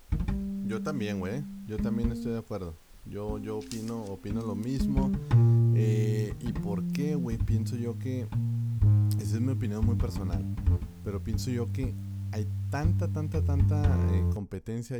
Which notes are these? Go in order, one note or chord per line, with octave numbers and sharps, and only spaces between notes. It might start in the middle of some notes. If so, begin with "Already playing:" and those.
D#3
F3
G3
G#3
A#3
C4
A#3
G#3
G3
D3
A#2
D#3
G3
F3
G#2
G2
G#2
A#2
G#2
G2
F2
G2
G2
G2
F2
F2
G2
G2
G2
F2
G2
F2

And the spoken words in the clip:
Yo también, güey. Yo también estoy de acuerdo. Yo, yo opino, opino lo mismo. Eh, ¿Y por qué, güey? Pienso yo que... Esa es mi opinión muy personal. Pero pienso yo que hay tanta, tanta, tanta eh, competencia